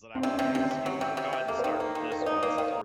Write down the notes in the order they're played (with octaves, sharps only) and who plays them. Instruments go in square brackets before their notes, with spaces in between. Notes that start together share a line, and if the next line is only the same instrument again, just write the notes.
[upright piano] C4
[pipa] C3 [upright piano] C#4
[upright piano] C#4
[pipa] C3
[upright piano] C4
[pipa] C3 [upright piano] C#4
[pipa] C3
F#3
C3
C3
C3
[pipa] A#3 [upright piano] A4
[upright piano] C5
[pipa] D#3
[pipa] A#3 [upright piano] A4
[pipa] D#3
[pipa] D#3 [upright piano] A#4
[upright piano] C5
[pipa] D#4
[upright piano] C#5
[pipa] A#3 [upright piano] C5
[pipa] D#3 [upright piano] C#5